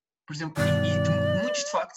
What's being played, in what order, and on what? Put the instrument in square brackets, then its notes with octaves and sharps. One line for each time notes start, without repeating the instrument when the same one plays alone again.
[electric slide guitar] G2 B2 D#3 [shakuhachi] D5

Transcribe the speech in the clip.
por exemplo, e, e muitos de facto